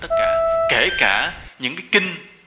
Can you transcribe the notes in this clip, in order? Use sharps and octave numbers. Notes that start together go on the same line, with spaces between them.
E5
C7
G6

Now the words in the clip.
tất cả, kể cả những cái kinh